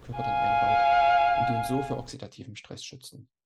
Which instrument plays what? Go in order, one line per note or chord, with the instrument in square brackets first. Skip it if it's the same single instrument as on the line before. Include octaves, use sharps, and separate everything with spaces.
[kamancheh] F5 G#5